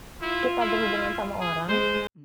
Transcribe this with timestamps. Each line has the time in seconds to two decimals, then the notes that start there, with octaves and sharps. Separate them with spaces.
0.22 E4 F4
0.60 E4
1.41 G#4
1.69 G#3 C5